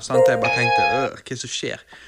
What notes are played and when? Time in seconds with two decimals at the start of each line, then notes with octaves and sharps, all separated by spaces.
0.14 A#4 C5 F5
0.46 G#5